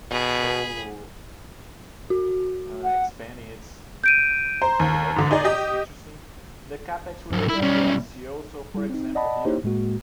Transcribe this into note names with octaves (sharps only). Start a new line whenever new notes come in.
B2 G#4 B5
F#4
F#5
G6 D7 D#7
C5 A#5
D#2
G#2 D3
D#4 G#4 D5
G4 D#5
G#2 F3 F#3
G3 E4
B1 C#4
G3 E4
C4 D#4
D5 D#5 F#5 A5 B5
A#3 D#4 E4 G4 C5 C#5
A2 G#3 A#3 F#4